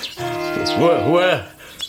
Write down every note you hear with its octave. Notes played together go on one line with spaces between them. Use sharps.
D#3 F4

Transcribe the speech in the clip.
왜, 왜?